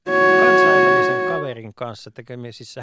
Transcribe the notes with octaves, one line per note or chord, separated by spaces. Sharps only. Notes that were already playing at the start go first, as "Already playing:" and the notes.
F#4 C#5